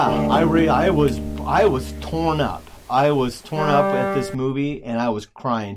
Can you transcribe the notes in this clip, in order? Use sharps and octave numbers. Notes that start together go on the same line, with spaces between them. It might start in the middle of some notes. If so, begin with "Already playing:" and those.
D2 A#3 D4 G4 D#5
G3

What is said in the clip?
I re- I was I was torn up. I was torn up at this movie, and I was crying.